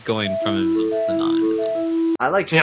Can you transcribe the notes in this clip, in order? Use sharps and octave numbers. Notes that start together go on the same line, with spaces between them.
E5
E4
E4
A4
E5
E4
E4
A4
E5
E4
E4